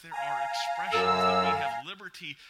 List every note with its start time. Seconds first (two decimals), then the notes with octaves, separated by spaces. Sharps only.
0.12 F5 G#5 A#5
0.93 F#2 A4 E6